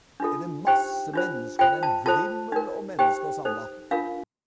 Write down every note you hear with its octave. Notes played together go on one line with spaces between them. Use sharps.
D4 F4 A4
D#4 G4 C5 G5
D4 F4 C5
F4 C5 G5
A5
F4 A4 C5 A5
D#4 A#4
D#4 G4 C5 G5
D#4 A4 C5
D4 F4 A#4 F5